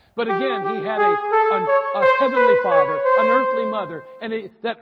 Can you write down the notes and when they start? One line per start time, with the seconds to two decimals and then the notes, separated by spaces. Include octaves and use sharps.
0.29 G4
0.63 G4
0.98 G#4
1.32 A4
1.67 C#5
2.02 C5
2.36 B4
2.71 C#5
3.05 C5